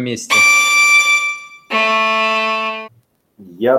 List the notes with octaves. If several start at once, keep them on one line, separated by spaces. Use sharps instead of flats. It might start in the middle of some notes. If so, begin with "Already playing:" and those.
D6
A3